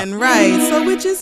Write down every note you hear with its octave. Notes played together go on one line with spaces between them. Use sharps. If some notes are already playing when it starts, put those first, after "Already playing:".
B3 D#4 E4